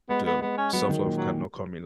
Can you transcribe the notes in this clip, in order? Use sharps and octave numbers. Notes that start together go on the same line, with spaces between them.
G#3 B3
B3
G#3 B3
C#4
F#3 B3
D#3
A#2
F#3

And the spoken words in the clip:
the self love cannot come in.